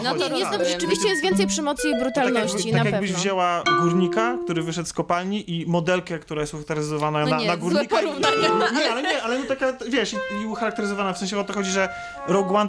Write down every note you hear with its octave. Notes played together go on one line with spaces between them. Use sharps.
C5
E4
A#6
G3
B4
E5
A#4
F3
D3
F4 D6 F#6 C#7
A4 F#5
F3 A3
G4
C5
F5
F5
C#4